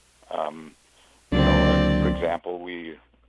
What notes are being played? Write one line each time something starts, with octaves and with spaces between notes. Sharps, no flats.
C#2 D3 F#3 A#3 C4 D5